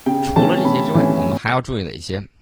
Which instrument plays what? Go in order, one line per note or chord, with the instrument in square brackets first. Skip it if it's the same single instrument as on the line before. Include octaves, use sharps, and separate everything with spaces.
[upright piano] C#3 G5
E3 A3 C#4 A5
C#3 B5
E3 A3 C#4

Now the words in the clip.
除了这些之外，我们还要注意哪些？